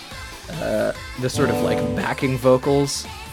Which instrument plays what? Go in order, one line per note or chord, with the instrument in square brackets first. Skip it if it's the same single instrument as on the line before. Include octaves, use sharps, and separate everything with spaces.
[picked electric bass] G#2 E3 [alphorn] D3 [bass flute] B3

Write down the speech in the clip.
uh, the sort of like backing vocals